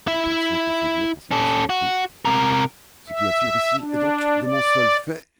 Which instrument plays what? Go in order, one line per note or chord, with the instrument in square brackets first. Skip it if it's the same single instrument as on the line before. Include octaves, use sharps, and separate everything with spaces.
[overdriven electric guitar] E4 E5
C#4 A4
F#4
C3 A#4
[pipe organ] E5
D4
D5